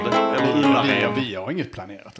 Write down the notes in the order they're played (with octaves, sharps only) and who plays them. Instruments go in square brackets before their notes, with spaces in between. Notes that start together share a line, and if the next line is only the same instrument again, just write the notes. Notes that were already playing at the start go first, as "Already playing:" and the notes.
Already playing: [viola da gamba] G#3
[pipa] A3 C4 E4
B2
G#3 C#4
[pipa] C#3 [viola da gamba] G#3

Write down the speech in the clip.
någonting. Eller Vi, vi, Ullared. vi har inget planerat.